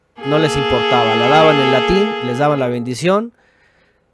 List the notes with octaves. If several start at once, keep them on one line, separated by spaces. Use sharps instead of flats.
A#3 G#4 A4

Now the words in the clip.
No les importaba. La daban en latín, les daban la bendición